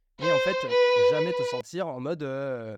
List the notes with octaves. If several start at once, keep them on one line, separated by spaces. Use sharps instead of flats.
C5
B4
B4